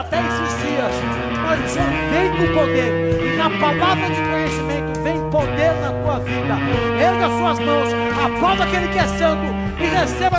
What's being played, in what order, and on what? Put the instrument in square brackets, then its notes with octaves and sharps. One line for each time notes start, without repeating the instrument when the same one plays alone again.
[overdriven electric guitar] A#2
B2
A#2
B2
A#2
A#2
C#3
B2
C#3
D#3
E3
E3
G#3
G3
E3
D#3
D#3
D#3
B2
B2
C#3
C#3
B3
A#3
A#3
G3
D#3
B2
B2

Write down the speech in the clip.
até esses dias, mas o Senhor vem com poder, e na palavra de conhecimento vem poder na tua vida. Erga suas mãos, aplauda aquele que é santo e receba